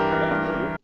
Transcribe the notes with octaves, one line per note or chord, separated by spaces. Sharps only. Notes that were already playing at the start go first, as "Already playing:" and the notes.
Already playing: G2 E3 G4 A#4
E3
G2
E3